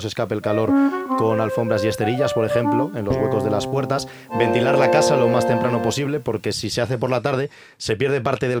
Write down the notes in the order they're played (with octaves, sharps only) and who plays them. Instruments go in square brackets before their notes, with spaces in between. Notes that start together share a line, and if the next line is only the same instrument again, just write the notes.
[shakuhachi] D#5
C#4
F#4
C4
C5
C5
F#5
D5
D5
D4
[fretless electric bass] C3
[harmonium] A#2 A#3 C5 A5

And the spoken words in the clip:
se escape el calor con alfombras y esterillas, por ejemplo, en los huecos de las puertas, ventilar la casa lo más temprano posible, porque si se hace por la tarde, se pierde parte del